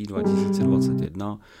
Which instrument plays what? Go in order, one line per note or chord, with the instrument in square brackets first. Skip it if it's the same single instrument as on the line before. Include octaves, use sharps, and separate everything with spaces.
[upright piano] G#3
G3
C3